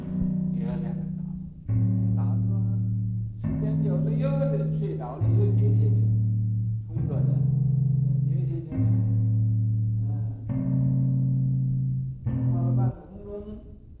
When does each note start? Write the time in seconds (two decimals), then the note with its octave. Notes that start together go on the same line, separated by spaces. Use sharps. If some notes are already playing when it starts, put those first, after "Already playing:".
Already playing: D#3 F#3 B3
1.68 A2 F#3 C4
3.44 D#3 A3 C4
5.20 A2 F#3 C4
6.96 C3 D#3 G3
8.72 A2 F#3 C4
10.49 C3 F#3 A3 C4
12.25 B2 A3 C4